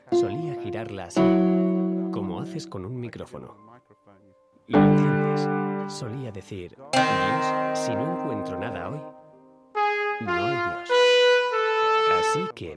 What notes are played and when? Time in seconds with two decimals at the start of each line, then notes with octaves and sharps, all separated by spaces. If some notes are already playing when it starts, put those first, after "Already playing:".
0.12 F4
1.16 F#3 E4
4.73 D3 G3
6.93 D#3 C4
9.76 G#4
10.28 F4
10.91 B4
11.54 A4